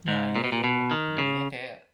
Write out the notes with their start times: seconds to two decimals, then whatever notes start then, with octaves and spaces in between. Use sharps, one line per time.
0.08 G#2
0.36 A#2
0.44 B2
0.52 A#2
0.64 B2
0.91 D#3
1.18 C#3